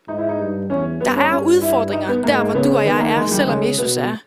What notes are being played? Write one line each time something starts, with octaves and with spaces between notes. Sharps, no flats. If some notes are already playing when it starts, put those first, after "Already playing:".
G#2 D#4
E4
D#4
G2
E2 C#4
G2 B3
C#4
G2 C#4
E4
D#4
B3
G#2 A#3
A#3
C#3 B3
D#3 B3
A#3
D#3 G#3
G3
C#3 G#3
B2 B3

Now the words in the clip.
Der er udfordringer der, hvor du og jeg er, selvom Jesus er